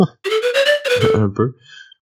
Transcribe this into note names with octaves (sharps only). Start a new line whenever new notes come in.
G4
A4
B4
C#5
D5
C#5
B4
A4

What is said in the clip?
un peu.